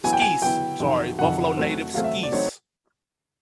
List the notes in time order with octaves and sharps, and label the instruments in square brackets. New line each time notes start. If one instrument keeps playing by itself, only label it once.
[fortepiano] F#3 B3 E4 [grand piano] G#5
[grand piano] G5
G#5
[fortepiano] F#3 B3 E4 [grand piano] G5
[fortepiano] F2 C3 D#3 F#3
[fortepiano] F2 C3 D#3 F#3 [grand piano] F#5
[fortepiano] F#3 A3 C4
[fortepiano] F#3 A3 C4 [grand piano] F5
[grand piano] E5
D5
[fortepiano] F#3 A3 C4 D#4 [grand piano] C#5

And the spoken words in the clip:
Skeese. Sorry, Buffalo native Skeese.